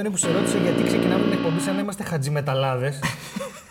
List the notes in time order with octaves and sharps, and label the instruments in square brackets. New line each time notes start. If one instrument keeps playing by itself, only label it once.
[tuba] A#1 [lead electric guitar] C#4 D#4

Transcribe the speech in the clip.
είναι που σε ρώτησε γιατί ξεκινάμε την εκπομπή σαν να είμαστε χατζιμεταλλάδες.